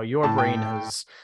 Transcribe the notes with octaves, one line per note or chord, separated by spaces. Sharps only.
A2 A5
G5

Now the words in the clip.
your brain has